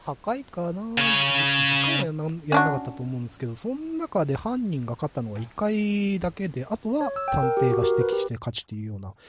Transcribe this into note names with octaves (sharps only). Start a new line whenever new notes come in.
C#3 C#5
C#4 D4 F#4
C#5
E6
G5
A#4
G4
F#4
A#4
B4
G4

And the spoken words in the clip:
回かな？10, 10回はやんなやんなかったと思うんですけど、その中で犯人が勝ったのは1回だけで、あとは探偵が指摘して勝ちっていうような